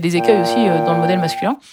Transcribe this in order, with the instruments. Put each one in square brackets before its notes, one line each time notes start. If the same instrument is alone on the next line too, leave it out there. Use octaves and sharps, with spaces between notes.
[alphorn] A#2 [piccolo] G5